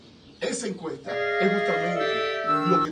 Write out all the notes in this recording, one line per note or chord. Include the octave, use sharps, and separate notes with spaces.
G#4 D5 D#5 F5
G4 A4 D5 E5
D#3 D4 E6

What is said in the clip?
esa encuesta es justamente lo que